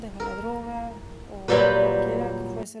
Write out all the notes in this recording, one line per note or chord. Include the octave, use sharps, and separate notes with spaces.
A#4
A#2 F#3 G3 G4 B4